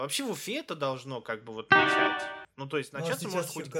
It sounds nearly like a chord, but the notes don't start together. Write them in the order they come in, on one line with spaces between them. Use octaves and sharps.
G4 D#4 F#4 E4 D5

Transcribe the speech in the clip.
Вообще в Уфе это должно как бы вот начать. Ну, то есть Ну, а начаться сейчас может хоть где.